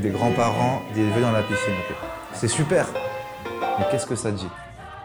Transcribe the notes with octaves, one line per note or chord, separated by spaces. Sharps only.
F#2 B3 B4
D#4 B4
C5
E4
F#3 A#3
C5 G#5
A#3 F4 A#4
D4 A#4 C5 F#5 G5
A3 G4 A4 D5